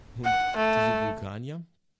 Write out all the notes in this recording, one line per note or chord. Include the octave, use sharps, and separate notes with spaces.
F#5
A3